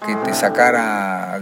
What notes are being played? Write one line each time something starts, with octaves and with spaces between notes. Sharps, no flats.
G#3
A2
C3
D3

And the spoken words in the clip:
que te sacara